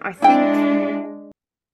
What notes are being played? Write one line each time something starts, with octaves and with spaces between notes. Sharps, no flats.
G#3 D4 E4 G5